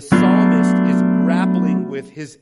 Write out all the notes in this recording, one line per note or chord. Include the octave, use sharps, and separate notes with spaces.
F#3 A3 B3 D4 F4